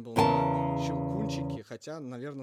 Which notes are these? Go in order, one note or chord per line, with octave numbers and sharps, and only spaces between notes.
E2 C#3 A#4 G#5 A5